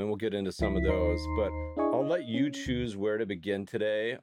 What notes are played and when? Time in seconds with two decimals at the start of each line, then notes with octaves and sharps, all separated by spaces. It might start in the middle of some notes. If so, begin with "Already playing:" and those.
0.59 C#2 F3 E4 B6
0.87 D#2 D#4 C5 A#5 C6 C7
1.77 D4 E4 G#4 D#5 G#5 C#6
2.01 D#5
2.34 C#4
2.66 D2